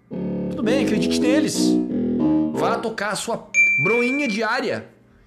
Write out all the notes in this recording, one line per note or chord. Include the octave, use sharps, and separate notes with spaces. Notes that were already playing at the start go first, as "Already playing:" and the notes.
D1
G#1
E2
G#2
B1
E1
D#2
C2
D7